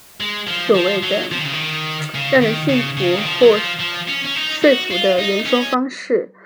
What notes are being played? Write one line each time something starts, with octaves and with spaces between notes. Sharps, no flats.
G#3
F3
F3
F#3
F3
D#3
C#3
D#3
C#3
D#3
C#3
C#3
D#3
F3
F#3
F3
F3
C#4
C#4
D#4
F#4
F4
D#4
C#4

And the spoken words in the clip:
所谓的让人信服或。说服的言说方式，